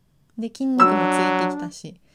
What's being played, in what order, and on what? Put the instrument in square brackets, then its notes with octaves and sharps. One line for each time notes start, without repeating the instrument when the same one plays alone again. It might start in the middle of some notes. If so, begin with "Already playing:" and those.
[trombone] F#3 [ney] D4 [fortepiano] E6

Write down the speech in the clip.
で筋肉もついてきたし